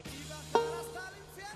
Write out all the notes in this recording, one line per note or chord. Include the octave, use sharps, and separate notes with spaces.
A#4